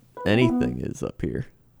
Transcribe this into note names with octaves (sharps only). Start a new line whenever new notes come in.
B4
F#3
C4
E4
B3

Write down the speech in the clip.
anything is up here.